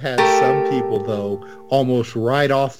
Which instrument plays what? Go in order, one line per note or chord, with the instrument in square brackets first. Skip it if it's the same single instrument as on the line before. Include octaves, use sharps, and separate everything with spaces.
[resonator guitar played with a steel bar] A3 G4 A4 A#4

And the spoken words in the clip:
had some people though, almost right off